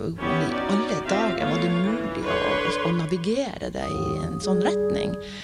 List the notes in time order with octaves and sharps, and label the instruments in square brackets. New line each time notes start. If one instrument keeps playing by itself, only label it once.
[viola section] B3 C#4 E4 G4 C#5
C#4 D#4 F#4 D5
C4 F4 G4 E5 F5
A3 B3 F4 C#5 F5
E3
D3 B4 C#5 C6
[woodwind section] D#2 G#2 D#3 D#6
G3 G#4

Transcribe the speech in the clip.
og Hvordan i alle dager var det mulig å, å, navigere det i en sånn retning.